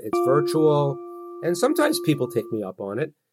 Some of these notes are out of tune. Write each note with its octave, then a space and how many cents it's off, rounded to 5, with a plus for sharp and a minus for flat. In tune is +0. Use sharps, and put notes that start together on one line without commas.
F4 +0 D6 +0